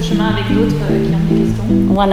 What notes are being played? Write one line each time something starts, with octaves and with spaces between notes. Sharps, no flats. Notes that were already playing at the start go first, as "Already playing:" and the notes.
Already playing: E3
G3 E4
A2
G3 B3 D4
D3
A3 E4 G4
E3
A3 E4 G4
A2
G3 B3 E4